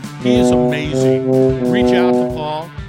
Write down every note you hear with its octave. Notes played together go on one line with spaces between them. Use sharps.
B2
C3
C3
B2